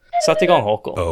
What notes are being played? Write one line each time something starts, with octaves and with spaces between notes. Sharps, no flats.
F5
D#5
C#5
D#5
C#5